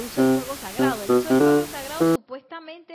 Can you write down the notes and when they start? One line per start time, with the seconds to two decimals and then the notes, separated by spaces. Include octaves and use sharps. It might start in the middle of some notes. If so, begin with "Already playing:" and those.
0.17 C3
0.79 C3
1.09 B2
1.30 C3
1.40 D3
2.00 E3